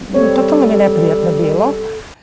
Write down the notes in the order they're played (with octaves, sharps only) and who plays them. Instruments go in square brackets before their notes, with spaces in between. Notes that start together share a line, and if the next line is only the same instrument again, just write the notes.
[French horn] G3 [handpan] C4 C#5 [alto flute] A4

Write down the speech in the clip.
totalno mi neprijatno bilo.